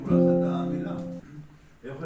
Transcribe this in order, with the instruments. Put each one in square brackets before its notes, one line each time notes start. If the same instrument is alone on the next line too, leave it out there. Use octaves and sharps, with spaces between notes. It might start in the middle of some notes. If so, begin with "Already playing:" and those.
[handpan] F3 C4